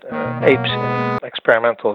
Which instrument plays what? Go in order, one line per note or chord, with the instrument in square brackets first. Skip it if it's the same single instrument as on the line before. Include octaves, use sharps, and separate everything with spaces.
[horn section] D#3 [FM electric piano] A#3
[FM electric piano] B2
[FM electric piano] B2 [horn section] F#3 A#3
[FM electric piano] B2
[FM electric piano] B2 [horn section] G#3 B3
[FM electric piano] B2
A#3